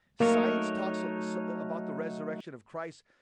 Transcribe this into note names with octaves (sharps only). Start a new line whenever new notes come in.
F#3 A3 A#3 D#4 A#4 C#5